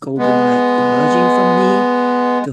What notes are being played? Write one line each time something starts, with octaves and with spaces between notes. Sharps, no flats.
G#3 B3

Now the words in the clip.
golden light emerging from me to